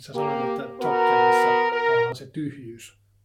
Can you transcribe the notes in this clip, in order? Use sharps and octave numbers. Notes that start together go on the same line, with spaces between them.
A#3 G4
B3 F#4 A#4
A#4